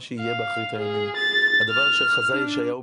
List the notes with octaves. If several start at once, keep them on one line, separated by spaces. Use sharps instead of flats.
F5
G#4
A6
F6
D4